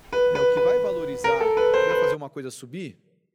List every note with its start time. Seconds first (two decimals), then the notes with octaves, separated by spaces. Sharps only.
0.13 B4
0.35 B4
0.57 B4
1.24 A#4
1.40 A4
1.57 B4
1.74 C5
1.90 B4